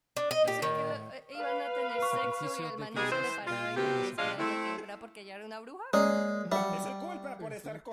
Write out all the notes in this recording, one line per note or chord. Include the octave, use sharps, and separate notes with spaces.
D4
D#5
G4
D#3
B4 F5
C#6
G3 G#3 D#4 G4 G#4
E3 C5
F4
B2 D#3 C4 G4
F3 G#3 D4 F4 D#5 F5
A3 C4 E4
G#3 A#3 C#4 D5
G3 E5 F#5